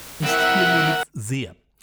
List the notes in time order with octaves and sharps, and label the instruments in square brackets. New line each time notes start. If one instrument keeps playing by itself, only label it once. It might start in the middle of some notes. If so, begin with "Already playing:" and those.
[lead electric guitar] C4 E4 [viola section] A#4 E5 F#5